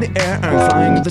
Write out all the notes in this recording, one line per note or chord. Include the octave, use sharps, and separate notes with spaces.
F2 F#5
G1
F#1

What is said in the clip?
the air and flying in the